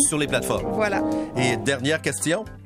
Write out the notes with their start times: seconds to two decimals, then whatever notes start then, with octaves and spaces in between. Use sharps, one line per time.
0.22 C2
0.60 C#2 B2 D#3 A#3 C4
0.91 E2 A2 C#4 D#4
1.34 D3 F3 G3 A3 F4